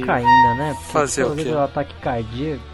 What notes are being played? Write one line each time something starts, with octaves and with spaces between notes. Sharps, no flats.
A#5